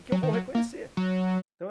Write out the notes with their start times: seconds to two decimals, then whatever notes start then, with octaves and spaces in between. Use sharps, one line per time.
0.12 F#3
0.23 D#3
0.33 F#3
0.55 A#3
0.97 F#3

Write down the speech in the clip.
que eu vou reconhecer. Então